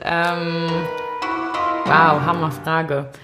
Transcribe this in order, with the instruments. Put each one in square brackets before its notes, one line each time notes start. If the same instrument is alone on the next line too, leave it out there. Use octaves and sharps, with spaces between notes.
[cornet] B4
[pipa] D#3 [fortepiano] A#4
[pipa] E4 F#4 [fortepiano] D6
[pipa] E4 F4 D#5 [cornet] A#4 [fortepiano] E6
[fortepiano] G2 G#5 D6 [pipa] A#3 F#4 G4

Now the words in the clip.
Ähm, wow, Hammerfrage.